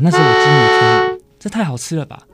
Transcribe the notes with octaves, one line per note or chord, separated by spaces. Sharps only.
F#4 A4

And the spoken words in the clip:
那时候我惊为天人，这太好吃了吧！